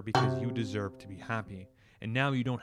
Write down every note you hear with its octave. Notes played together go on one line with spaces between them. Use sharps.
C3 F#4 G4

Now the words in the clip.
because you deserve to be happy. And now you don't